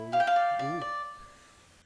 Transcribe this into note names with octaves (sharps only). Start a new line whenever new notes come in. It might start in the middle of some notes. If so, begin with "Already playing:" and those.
Already playing: E4
G4 F5
G5
F5
D5
D5
D5